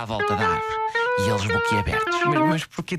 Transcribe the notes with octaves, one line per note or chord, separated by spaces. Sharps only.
G#4
A4
A#4
B4
A#4
A4
F4
F4
D#4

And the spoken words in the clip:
a volta da árvore. E eles boquiabertos. Mas, mas porquê